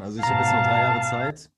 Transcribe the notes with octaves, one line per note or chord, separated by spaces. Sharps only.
G#2 B2 F5 A5 A#5